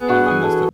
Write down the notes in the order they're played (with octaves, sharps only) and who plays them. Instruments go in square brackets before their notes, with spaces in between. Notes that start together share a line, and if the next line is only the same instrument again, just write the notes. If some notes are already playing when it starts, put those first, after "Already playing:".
Already playing: [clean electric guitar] B3 [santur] G#4 B4
[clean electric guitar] D4 [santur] F#4
[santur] G#4
[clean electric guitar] E3
[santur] A4